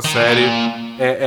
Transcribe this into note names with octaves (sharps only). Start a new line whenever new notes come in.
D#3
A2
A#2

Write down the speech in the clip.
série é,